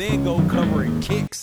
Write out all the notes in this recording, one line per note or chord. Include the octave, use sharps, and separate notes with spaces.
C#2 C#4
F#2 D#3 F#3
A1 F3 F#3 C4
D#2 G#2 F#3
D#2 G#2
G1